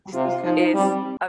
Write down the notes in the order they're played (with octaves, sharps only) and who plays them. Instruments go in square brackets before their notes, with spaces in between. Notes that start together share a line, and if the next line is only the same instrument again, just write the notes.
[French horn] C3 [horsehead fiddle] F4
[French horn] F3 [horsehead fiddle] D#4
[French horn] G3 [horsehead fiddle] C4